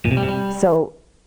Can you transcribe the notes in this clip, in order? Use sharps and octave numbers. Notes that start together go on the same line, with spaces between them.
A#2
C3
G3
C3
G3